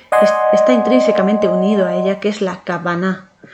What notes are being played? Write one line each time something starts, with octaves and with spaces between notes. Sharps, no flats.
D5 D#5 F#5 G#5 C6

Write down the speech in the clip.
está intrínsecamente unido a ella, que es la Kabaná.